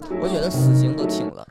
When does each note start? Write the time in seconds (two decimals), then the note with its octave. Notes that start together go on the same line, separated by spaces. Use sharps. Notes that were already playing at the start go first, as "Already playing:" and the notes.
Already playing: D#3 A3 C#4
0.10 F#3 A3 C#4 E4
0.54 C3 D#3
0.98 F#3 A3 C#4 E4